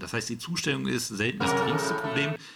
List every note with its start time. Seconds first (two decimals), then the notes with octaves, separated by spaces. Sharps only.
1.40 F#2 C3 A#4
1.61 C#3 A4
1.82 A2
2.04 A3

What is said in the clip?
Das heißt, die Zustellung ist selten das geringste Problem,